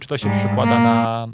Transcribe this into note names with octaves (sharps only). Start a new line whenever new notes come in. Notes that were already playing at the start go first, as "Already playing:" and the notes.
G#2 G3
A#3